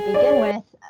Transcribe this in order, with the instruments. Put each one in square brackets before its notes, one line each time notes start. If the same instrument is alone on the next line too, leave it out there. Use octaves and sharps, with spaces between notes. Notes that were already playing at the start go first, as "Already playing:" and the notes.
Already playing: [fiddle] G#4
[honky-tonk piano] D5
C#5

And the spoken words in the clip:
begin with.